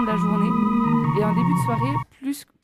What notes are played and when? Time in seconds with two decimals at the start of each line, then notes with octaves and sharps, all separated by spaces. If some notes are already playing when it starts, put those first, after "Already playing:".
Already playing: B5 D#6
0.11 F3
0.30 G#3
0.49 A#3
0.67 A#3
0.84 D#3 A#5
0.94 B5
1.04 C#3 A#5 C#6
1.22 F3
1.41 C#3
1.59 B2
1.78 B2